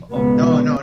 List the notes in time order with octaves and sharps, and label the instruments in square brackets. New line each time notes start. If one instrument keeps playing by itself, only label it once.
[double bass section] C#2 B2 B3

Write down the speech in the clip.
no, no, no,